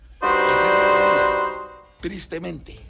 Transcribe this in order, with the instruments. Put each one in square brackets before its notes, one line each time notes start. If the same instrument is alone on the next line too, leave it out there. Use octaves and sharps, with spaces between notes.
[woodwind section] G3 D4 D#4 F#4 B4 C5